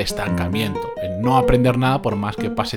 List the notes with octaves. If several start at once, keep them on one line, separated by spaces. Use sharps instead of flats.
G#3
F2
D3
A#4
D#5
B4
A#3
C4
G3
A4
A#3
A#3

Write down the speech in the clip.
estancamiento, en no aprender nada por más que pase